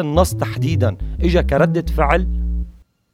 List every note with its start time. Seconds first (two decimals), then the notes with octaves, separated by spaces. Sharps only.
0.15 D#2
0.31 A2
0.57 B2
0.71 G2
1.00 G#1
1.18 C2
1.57 E3
1.86 A#1